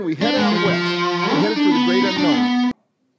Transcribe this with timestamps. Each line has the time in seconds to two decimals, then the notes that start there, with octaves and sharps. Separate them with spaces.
0.22 D4
0.36 G#3
0.51 F3
0.66 F3
1.32 D4
1.41 D#4
1.56 D4
1.71 B3
2.02 D#4
2.17 D4
2.31 B3